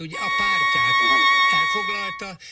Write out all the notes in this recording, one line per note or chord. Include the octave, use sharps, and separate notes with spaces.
C#6 A#6